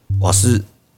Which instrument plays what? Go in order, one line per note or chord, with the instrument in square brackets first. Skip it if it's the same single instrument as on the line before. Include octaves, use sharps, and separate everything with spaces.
[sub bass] G2